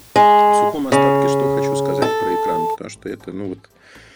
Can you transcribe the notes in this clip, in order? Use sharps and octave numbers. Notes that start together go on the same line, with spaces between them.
G#3
C#3
A4